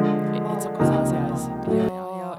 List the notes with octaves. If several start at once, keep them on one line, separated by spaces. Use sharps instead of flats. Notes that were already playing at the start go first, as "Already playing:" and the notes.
Already playing: D3 F3 G#3
C#2 C3 F3 A#3 D#4
A2 F#3 A3